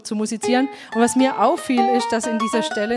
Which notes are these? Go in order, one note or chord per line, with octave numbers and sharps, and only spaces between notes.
G#4
A5
A4
D#5
G4
A#4
D#4
C#6
D#4
F#5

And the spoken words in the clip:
zu musizieren. Und was mir auffiel, ist, dass in dieser Stelle